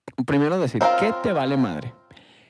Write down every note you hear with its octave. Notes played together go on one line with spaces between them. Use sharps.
C4 D#4 F4 A#4 F5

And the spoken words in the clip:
primero decir qué te vale madre.